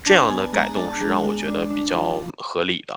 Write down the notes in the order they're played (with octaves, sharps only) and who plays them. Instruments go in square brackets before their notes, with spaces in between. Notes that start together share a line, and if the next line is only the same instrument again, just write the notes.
[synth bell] D4 A5
B3 G#5
G#3 A#5
D4 A5
G#3
G#3
D4
D4
F3